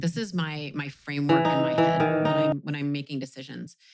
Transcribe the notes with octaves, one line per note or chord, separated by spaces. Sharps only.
E3
D#4
E3
D#3
D#4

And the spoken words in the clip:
This is my my framework in my head when I'm when I'm making decisions,